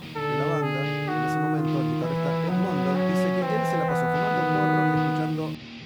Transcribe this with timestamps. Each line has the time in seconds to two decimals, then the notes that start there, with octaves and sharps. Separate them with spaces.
0.15 D3 A4
0.62 G#4
1.08 D#3 F#4
1.56 F4
2.02 E3 E4
2.49 F#3 B3
2.95 C#4
3.42 E3 C4
3.89 B3
4.35 D#3